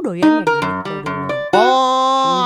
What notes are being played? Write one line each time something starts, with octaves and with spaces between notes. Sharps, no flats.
D#4
A#4
F#2
G3
F#2
D5
F#4